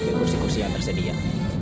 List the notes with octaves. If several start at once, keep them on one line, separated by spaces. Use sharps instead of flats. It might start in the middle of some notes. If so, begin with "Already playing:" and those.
Already playing: A3 A#3
B3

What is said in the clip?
juga kursi-kursi yang tersedia.